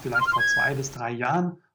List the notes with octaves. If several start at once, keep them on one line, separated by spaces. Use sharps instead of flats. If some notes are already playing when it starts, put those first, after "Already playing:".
F6
C6
F6
C6
G#6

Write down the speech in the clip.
vielleicht vor zwei bis drei Jahren.